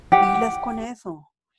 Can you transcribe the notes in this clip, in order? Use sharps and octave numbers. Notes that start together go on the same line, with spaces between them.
G4 F#5